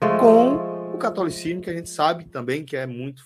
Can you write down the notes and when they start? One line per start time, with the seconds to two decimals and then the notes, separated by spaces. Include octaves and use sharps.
0.02 F3 G#3 A3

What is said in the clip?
com o catolicismo, que a gente sabe também que é muito